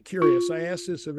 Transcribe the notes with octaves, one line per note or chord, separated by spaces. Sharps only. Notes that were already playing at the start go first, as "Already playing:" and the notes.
F4